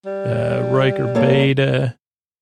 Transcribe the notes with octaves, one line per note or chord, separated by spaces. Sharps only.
G3
A#3 A4 C#5